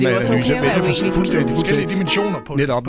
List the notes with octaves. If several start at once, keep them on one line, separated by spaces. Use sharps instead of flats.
D3 E3 F3 C4 E4 C5
C2 A#2 B4
G1 C#3 E3 A#3 E4 F#4
B2 C#4 G#4
D#4 A4